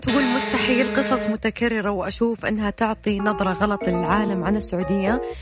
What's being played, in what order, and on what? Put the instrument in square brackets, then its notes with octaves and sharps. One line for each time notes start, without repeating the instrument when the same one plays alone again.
[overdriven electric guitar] G#3 A4
[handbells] G4 G#5 C#6 F6
A#3 C#4 A#4 E5 C#7
A5 D#6
A3 F4 A#4
C#5 G#5 D#6 A#6
F4 G#4 A#4 F#5